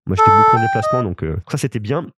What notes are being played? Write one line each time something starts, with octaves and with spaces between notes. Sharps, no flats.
A4
G5
D#5